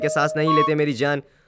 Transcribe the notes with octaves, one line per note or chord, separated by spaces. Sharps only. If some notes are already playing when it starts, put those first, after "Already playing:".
Already playing: D#5
C#6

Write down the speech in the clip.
کہ سانس نہیں لیتے، میری جان۔